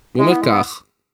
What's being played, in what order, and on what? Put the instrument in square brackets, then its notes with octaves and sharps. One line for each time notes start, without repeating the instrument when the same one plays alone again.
[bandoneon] G#3 [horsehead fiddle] E4
[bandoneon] B3
G#3
B3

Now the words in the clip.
הוא אומר כך,